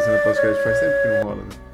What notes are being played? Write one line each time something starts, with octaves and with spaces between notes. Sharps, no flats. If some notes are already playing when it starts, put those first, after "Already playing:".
Already playing: D5
C#5